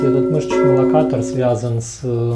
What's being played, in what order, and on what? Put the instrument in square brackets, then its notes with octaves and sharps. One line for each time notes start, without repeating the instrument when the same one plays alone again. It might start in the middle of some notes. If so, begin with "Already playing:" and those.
Already playing: [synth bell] C4 F#4 C#5
C4 F#4 C#5